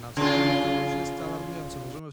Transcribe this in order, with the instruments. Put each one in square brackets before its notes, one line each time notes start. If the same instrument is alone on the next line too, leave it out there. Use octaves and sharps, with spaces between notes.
[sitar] C#3 F4